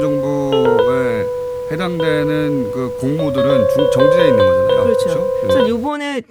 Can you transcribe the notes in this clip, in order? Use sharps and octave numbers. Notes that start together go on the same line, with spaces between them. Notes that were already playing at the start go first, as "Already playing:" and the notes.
Already playing: C5
A4
A#4
B4
B4
C#5
C#5
C5
B4
C5
B4
C5
B4
C5
B4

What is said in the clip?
정부에 해당되는 그 공무들은 중, 정지돼 있는 거잖아요. 그렇죠. 그렇죠? 그래서 요번에